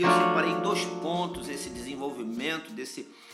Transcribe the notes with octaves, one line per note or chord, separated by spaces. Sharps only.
F3 F#3 A3 D4 F4 C#5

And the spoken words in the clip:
Eu separei em dois pontos esse desenvolvimento desse,